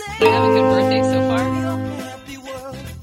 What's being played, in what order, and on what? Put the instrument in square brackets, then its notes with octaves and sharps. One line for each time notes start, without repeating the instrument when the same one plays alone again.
[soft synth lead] G#2 [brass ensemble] C4 [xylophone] A4 A#5